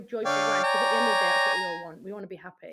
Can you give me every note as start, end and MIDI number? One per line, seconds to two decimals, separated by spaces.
0.25 0.61 50
0.25 1.52 73
0.25 1.52 74
0.25 0.61 77
0.25 1.52 79
0.64 1.87 80
0.64 1.87 82